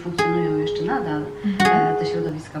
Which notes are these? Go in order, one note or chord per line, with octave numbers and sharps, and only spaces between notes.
G#4
F#4
G#4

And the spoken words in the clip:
funkcjonują jeszcze nadal, Mhm. e, te środowiska